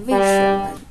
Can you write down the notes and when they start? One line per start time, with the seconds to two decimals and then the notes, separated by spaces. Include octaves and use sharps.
0.12 G3